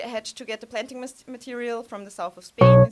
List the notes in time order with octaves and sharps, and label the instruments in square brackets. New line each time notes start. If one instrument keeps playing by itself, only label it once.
[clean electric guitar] B1 [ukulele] C#5